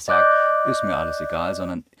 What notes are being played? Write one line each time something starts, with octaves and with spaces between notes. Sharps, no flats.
D5 D#5 D6 F#6 G6